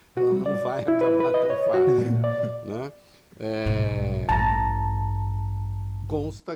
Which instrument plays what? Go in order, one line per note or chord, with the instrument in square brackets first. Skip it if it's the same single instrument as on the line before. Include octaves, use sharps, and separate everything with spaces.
[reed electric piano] F#4
G3
D5
E4
B4
B4
D#5
C#5
F#4
A#2
D5
[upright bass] B1 G#2
[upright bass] A1 G2 [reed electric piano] A5 A#5